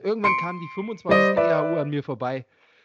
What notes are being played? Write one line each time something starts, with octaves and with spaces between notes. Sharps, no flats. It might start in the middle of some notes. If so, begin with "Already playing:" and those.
C6 C#7 D7
G3 C5 D5 D#5
B4 D5 E5